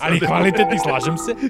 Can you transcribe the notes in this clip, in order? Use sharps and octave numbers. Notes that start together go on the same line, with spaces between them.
G5
E4 A5
B4
G5
E4
G5
A5
G4
E4 D#6
E4 D#6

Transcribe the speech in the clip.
Ali kvalitetni, slažem se.